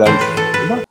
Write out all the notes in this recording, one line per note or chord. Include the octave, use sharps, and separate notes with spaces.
A2 E3 A3 C5
B4
A4
B4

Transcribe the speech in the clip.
Doğrudur.